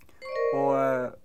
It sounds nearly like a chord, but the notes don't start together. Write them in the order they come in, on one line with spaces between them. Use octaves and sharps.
C5 C#6 D5 D#5 A#4